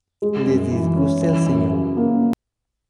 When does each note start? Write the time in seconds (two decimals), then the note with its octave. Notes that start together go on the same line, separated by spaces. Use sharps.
0.22 G#3
0.46 F#2
0.72 E3
0.96 C#4
1.22 E3
1.46 F#2
1.72 C#3
1.97 A#3